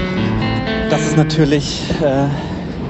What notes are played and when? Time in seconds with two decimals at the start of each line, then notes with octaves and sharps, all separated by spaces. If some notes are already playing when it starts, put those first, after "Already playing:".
Already playing: F#3
0.17 A2
0.42 C4
0.67 A3
0.92 D#3